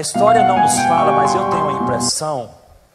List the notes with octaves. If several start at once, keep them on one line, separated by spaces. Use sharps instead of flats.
B2 F5
F5
F#5
B2 G#5
G5
G3 C#6
C6
G3
C6
B2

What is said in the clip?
história não nos fala, mas eu tenho a impressão